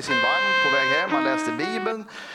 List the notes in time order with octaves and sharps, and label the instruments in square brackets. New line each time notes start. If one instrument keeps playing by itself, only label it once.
[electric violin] C5
D#4
F#4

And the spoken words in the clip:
i sin vagn på väg hem. Han läste Bibeln.